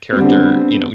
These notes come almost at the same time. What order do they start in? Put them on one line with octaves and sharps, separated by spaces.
C4 G3 D3 B3